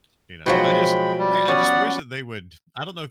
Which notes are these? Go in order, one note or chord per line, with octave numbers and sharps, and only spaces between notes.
B2 F3 F#3 G#3 G5 B5
G3
B3 C#4 D5 F#5